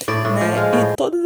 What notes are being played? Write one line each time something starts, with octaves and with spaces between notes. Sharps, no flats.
A2 D5
A2
F3
G#3 F5
A2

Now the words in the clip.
né? E todas